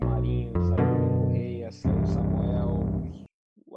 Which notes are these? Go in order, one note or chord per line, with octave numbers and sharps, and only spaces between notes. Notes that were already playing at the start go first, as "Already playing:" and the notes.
B1
F2
F#2 B2 D3
B1 E2 G2 C3